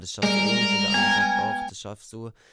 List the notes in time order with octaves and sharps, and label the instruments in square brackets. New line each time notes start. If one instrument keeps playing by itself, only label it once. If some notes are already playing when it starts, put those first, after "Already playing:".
[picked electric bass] G3 G#3 [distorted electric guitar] A#4
[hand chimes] B3 G5 [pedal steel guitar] G#5